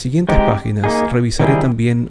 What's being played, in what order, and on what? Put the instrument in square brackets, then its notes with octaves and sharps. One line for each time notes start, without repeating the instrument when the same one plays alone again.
[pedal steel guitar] G#3 C4 D#4 G4
A#3 D#4 G#4
D#3 G3 C4 E4 G#4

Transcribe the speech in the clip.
siguientes páginas revisaré también